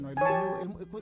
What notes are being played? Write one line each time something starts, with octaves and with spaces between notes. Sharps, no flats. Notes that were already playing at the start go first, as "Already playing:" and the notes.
G4 C#5 G#5 A5